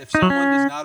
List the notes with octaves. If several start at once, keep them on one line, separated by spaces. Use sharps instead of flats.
D#4
F#3
C#4